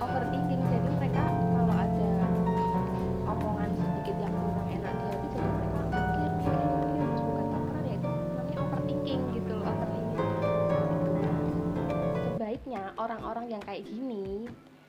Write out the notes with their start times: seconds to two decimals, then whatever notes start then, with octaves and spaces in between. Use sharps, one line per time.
0.07 E2 C3 F3 G#3 C4 F#5
0.61 E2 C3 F3 G#3 C4
1.13 G#2 F3 A3 G5
1.65 G#2 F3 A3
2.19 C2 B2 F#3 A3 C4
2.46 A#5
2.73 C2 B2 F#3 A3 C4
3.26 E1 D2 D3 F3
3.77 E1 D2 D3 F3 A5
4.32 B1 A#2 G3 A#3
4.84 B1 A#2 G3 A#3 G5
5.38 G#1 G#2 E3 G3
5.92 G#1 G#2 E3 G3 F#5
6.44 D#2 D3 G3 A#3 C#4
6.98 D#2 D3 G3 A#3 C#4
7.51 F2 C3 D#3
8.02 F2 C3 D#3 D5
8.56 F#2 D3 F#3 C#5
9.09 F#2 D3 F#3
9.62 A1 G#2 E3 G#3 C4
10.14 A1 G#2 E3 G#3 C4 C5
10.42 D5
10.69 F1 F2 D3 C#5
11.22 F1 F2 D3
11.75 E2 C3 F3 A3 C5
11.89 D5
12.02 C#5
12.15 B4